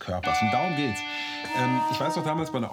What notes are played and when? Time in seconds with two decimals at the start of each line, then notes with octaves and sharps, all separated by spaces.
0.24 D4 F#5 D6
1.49 D#4 A#5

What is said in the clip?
Körpers. Und darum geht's. Ähm, ich weiß noch damals bei einer